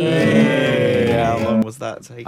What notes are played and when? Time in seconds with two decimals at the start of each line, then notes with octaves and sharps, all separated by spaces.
0.18 A2 F#3 A3
0.40 F#3 D4
0.66 D#3
0.94 D2
1.07 C3 G#4
1.37 A3 C#4 E4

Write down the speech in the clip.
Hey, how long was that taking?